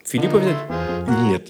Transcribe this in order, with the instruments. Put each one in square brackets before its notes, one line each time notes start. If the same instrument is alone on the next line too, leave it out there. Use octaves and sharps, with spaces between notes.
[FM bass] D3 [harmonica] F3 A#3 D#4
[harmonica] A3 E4 C6
[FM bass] E2 [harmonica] F4 G#4 C5
[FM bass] F2
[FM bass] A#3 [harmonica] F#4 F#5 A#5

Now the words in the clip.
Филиппа взять? Нет,